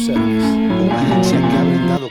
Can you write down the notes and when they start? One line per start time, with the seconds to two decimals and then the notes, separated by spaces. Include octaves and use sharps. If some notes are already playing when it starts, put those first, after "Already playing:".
Already playing: A#3
0.15 A2
0.28 A3
0.42 F#2
0.70 A2 F#3
0.91 A#2 A#3
1.01 C3 A3
1.11 A#2 F#3
1.25 A#2
1.33 C3 F3
1.43 A#2
1.52 C3 F3
1.81 F3